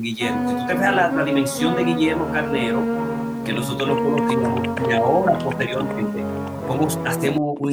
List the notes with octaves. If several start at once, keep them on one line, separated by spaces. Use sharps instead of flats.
F#2 C#3 B3
D#2 C#3
D#2 C#3 C#4
E2 C#3 B3
D#2 C#3 A#3
C#2 C#3
D#2 C#3
C#2 C#3
E2 C#3 A#3
F#2 C#3
F#2 C#3 A#3
E2 B2 G#3
D#2 C#3
F#2 C#3
F#2 C#3 E3
E2 B2